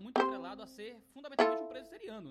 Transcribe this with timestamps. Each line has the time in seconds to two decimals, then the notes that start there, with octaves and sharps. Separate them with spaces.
0.16 C4 G4 C5
1.39 E4 F4 A4